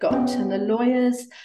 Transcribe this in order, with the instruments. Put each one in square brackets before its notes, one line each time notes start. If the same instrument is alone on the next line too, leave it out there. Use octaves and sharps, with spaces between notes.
[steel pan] B3 C#4 F#4 C5 D#5 G5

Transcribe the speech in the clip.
got, and the lawyers